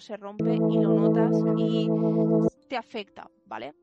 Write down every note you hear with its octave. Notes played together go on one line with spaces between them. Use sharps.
E3 A3